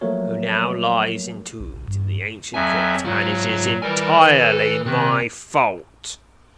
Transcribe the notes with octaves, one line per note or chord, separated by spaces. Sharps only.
F3 F#3 A3 A#3 A#4 C#5
B1
A#1
G2
F2 F#3 E5 G#5
G#2 F#3 F4
G3 A#4 B4 G#5
A4
C3 D#3 F#6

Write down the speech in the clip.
who now lies entombed in the ancient crypt, and it is entirely my fault.